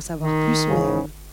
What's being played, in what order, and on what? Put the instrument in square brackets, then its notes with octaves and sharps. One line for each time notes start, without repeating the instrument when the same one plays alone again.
[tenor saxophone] D#3
[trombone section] E2 G#2 C#3